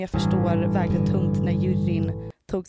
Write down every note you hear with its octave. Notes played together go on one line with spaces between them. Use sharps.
A1 G2
G2 D3